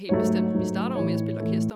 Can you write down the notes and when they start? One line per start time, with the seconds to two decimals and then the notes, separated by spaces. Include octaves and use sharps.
0.09 G#2 F#3 A3 C#5
0.54 G#2 F#3 A3
0.96 A2 E3 A3 C#5
1.40 A2 E3 A3